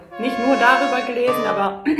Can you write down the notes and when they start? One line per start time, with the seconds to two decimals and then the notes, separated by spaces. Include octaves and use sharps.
0.13 F4 C#5
1.27 D3 D5 D#5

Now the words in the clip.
nicht nur darüber gelesen, aber